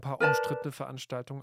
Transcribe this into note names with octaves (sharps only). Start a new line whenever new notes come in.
A#4 B4 D5 A5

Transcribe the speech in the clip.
paar umstrittene Veranstaltungen